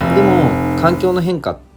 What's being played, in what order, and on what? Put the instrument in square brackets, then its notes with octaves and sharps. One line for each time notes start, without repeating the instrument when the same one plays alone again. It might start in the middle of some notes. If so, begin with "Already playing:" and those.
[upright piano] F1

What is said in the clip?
でも環境の変化